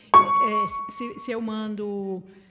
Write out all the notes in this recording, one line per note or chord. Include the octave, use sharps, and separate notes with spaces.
C#6